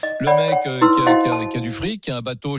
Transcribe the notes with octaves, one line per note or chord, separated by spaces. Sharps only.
D#5
C#5 D5 F#5 B5
C#5 F#5
E4 B4 C6 E6
E4 F#4 C5 D#5 F5 F#5
A5